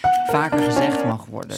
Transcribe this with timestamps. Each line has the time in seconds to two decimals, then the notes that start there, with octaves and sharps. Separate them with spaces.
0.04 F#5
0.29 A#4
0.52 D4
0.76 C#4